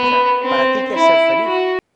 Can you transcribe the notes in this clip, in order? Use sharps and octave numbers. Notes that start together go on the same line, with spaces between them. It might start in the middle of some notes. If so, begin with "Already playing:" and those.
Already playing: B3
C4
E4
F#4